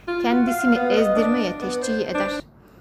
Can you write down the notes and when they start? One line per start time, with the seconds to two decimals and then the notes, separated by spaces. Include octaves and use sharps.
0.08 F4
0.32 F#4
0.47 F5
0.75 B3
0.97 D#5
1.16 D4
1.61 B3
1.82 C5
2.14 D4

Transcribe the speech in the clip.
kendisini ezdirmeye teşcih eder.''